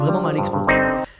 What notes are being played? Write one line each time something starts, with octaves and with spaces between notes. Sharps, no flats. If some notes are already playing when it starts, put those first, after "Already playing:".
Already playing: D4 F4
G3
F3
G2
G2
D3 C4 D#4